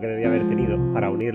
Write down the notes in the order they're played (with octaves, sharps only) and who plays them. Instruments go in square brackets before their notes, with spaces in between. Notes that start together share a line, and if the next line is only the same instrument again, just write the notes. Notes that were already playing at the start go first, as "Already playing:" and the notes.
[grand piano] F3 [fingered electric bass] C4
[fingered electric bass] G#3
C2
C3
C4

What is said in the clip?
que debía haber tenido, para unir